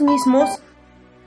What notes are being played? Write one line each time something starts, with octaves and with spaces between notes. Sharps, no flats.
B5
G5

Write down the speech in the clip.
mismos